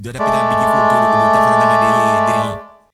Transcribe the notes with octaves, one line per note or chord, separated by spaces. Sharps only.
G#3 A3 D5